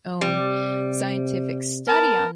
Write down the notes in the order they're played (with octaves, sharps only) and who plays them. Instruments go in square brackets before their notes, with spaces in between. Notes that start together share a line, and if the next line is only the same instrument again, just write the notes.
[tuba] C3 [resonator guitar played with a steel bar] G3
[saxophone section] B3 A#4 [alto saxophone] A5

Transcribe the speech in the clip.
own scientific study on